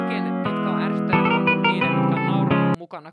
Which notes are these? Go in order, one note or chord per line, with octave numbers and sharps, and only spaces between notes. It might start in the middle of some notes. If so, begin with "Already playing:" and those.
Already playing: F#3 A#3 C#4
E3 G#3 B3
E3 G3 B3 A4
A4
A#4
B4
A#4
C#3 E3 G3 C4 B4
A4
C#3 F3 G#3 C#4